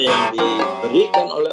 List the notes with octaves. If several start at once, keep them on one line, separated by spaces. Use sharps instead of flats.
A2 C3 G3 B4
F#2 C4 D4 A#4
C4 G4 C#5
D5 G5 A#5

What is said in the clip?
yang diberikan oleh